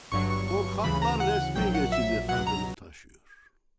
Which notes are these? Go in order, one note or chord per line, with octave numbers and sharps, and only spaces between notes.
G1 G2 F#3 C#6
C#6
C#6
D2 C#3 E3 B5
A#5
F#5
A#1 A#2 F#3 G5
F#5
E5
C#2 B2 F#3 F#5
A#5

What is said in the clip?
Korkaklar Resmi Geçidi adını taşıyor.